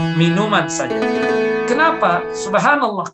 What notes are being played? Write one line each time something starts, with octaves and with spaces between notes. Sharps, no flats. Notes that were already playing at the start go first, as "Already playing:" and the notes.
Already playing: E3
A3
B3
A3
B3
A3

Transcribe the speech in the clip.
minuman saja. Kenapa? Subhanallah,